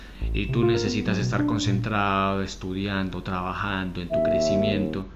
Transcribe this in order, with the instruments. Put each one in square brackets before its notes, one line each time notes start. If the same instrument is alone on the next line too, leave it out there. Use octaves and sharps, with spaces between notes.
[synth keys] A1
E7
C3
F4
A#4
B3
F#3
B2
D4
D4
A#2
[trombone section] D#2 [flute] E5